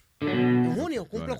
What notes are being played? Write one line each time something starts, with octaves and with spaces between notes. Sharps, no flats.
D3
F#3
B2